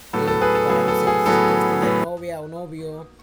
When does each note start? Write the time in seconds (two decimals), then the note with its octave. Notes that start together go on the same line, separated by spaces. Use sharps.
0.13 A2 F#3 B3 A4
0.27 A4
0.41 G#4 B4
0.55 A4
0.69 A2 F#3 B3 G#4
0.88 A4
1.07 G#4
1.26 A2 F#3 B3 A4
1.82 A2 F#3 B3